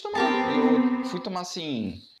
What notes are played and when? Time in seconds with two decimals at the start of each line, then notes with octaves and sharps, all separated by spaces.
0.15 B3 C4 G4 A#4 A5